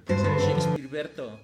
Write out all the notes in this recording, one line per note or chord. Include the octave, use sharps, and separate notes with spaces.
G2 C5
D3 B4
D3
F3